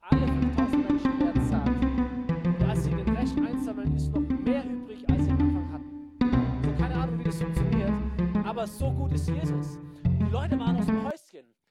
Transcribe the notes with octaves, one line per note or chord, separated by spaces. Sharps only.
D2 D3 C4
C4
B3
C4
D4
D4
C4
D4
C2 B2 C4
A3
B3
C4
B3
E3
F3
C2 C3 F3
E3
D3
E3
A3
C4
D4
C4
D2 D3
D4
C4
B3
E2 D3 C4
D4
C4
D4
B3
C2 B2 C4
D3
E3
E3
E3
E3
C2 C3 E3
A3
G#3
F3
G#3
E2 C3
D3
E3
D3
F2 C3 F3
G#3
C4
F3
G#3
A3